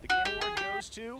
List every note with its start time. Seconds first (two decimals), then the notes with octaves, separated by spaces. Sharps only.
0.10 F#4
0.25 G4
0.41 G#4
0.57 G4